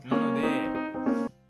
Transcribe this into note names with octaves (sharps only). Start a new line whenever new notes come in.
A#3 C#4
C4 D#4
D#4
C4 D#4
A#3 C#4